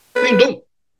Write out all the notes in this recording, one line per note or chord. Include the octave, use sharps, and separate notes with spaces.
B4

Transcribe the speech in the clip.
运动。